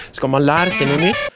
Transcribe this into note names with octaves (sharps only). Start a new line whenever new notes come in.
C#5
A3
F2 A#4
A4 G#5
C#5 D5